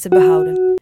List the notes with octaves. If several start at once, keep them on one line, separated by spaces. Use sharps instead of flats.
F#4